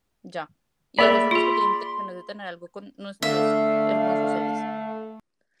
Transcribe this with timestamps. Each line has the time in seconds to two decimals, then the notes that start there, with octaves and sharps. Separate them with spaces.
0.99 A#3 G#4 A#4 D5 E5 B5 D6
1.31 F4 G#4 C6
3.22 D3 A3 E5 F5